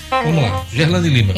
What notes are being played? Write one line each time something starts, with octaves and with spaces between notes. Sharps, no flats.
C4
A#3
G3
A#3
C4